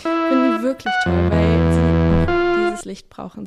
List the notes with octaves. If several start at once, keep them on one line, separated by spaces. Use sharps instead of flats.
E4
F#5
F2
E2
F4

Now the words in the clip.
Finden die wirklich toll, weil sie auch dieses Licht brauchen.